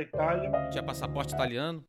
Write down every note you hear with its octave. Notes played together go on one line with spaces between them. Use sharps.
D2 C5 D5
D5 E5
C#3
D#5 F5
E3
D2
E5 F#5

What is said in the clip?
a Itália. Tinha passaporte italiano?